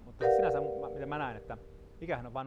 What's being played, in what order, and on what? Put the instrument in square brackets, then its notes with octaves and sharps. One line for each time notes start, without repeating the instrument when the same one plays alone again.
[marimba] G4 A#4 B4 D5 F5 F#5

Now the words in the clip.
Mutta siis sinänsä, miten mä näen, että ikähän on vain